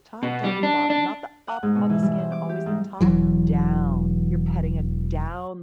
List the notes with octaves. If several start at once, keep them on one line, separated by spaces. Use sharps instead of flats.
B2
G3
D4
D4
F#5
G#2
B2
E3
G3
C5
D6
G4
G#2
E1 E3 F#3